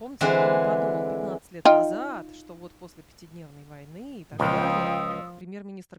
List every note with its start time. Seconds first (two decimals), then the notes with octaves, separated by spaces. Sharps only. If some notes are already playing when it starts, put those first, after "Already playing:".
0.21 D3 E3 G#3 C4
1.65 D#4 F4 G5
4.40 C#2 F3 G5 D#6 E6